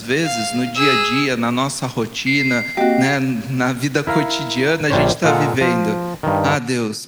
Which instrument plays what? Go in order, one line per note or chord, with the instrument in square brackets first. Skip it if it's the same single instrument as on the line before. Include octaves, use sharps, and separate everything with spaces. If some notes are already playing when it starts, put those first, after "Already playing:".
[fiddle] F5
G#4 E6
[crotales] C7
[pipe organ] A#3 C4 D#5 [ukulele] F#4 G4
[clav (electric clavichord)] E4 A#4 F5
A#1 G3 D4 C5 C#5
A#2 G#3 A4 F5 F#5
F3
G2 D#3